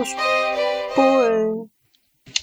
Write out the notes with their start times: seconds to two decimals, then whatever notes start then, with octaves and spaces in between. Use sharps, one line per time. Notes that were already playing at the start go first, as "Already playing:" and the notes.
Already playing: C4 G4
0.18 C5 D#5
0.55 B4 D5
0.93 C5 D#5